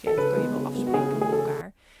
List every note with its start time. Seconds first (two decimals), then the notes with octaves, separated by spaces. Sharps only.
0.07 A4
0.17 C#3 B4
0.36 G#3 B3
0.55 C#3
0.75 G#3 B3
0.87 F#4
0.94 C#3 G#4
1.12 E3 A3
1.21 G#4
1.32 C#3 A4